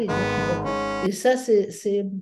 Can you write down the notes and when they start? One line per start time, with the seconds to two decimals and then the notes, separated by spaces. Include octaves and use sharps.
0.08 G#1 G#2 G#3 B3
0.37 G#1 G#2 G#3
0.65 G#2 G#3 C#4 D#4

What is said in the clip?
Et, donc, euh, et ça, c'est